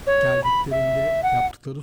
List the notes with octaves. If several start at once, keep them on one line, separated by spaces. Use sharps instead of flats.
C#5
B5
E5
F#5